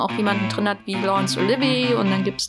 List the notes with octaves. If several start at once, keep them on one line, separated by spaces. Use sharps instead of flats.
A#2
A2
A#2
C3
C3
D3
C3
C3